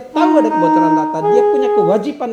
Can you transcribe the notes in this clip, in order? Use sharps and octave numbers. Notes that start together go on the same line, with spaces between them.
D#4
D#4
G#4